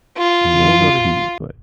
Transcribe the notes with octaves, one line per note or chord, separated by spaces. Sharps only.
F4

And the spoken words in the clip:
Ils vont crier. Ouais.